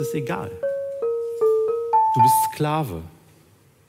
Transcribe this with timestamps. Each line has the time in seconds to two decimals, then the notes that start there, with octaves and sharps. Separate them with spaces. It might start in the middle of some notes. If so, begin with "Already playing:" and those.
Already playing: A#4
0.63 C#5
1.02 A#4
1.41 A4
1.68 A#4
1.93 A5
2.19 A5